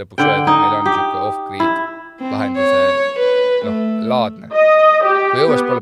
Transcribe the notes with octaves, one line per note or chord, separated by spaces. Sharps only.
D3 F#5 G5
D#4
G4
E4
C4
C#5
B4
A3
D#5
G4
B3